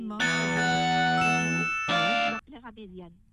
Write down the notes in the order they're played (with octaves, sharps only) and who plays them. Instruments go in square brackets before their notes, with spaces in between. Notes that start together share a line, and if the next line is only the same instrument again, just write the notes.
[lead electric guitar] E2 [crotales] F#6 A6 C#7
[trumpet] F#5 [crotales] A6
[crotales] E6 E7
[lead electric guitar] D2 F5 [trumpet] D5